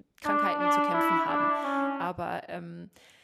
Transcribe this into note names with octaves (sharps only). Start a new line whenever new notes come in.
D4
D4
E4
D4
C#4